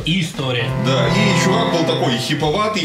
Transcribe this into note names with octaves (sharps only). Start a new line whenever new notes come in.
C3 E3 F3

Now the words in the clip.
И история. Да, и чувак был такой хиповатый